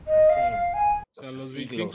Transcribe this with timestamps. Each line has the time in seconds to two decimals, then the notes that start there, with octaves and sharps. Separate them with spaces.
0.07 D#5
0.30 F5
0.52 F5
0.74 G#5